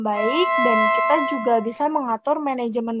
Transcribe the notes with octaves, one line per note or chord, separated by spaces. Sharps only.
E5 C6